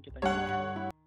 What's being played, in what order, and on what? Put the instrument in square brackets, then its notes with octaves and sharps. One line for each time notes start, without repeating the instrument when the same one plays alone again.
[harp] G2 [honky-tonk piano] C#5 F#5
[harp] E4